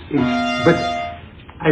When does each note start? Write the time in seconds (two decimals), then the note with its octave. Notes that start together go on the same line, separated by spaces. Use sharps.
0.18 B2 D#5 F5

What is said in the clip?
it's. But I